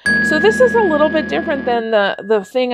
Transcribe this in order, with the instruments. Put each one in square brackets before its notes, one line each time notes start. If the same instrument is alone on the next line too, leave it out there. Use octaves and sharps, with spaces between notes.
[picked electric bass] E2 G#3 A#3 [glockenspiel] G#6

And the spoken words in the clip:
So this is a little bit different than the the thing